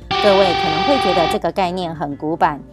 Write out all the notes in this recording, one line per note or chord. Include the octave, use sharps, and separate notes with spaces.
F#4 G4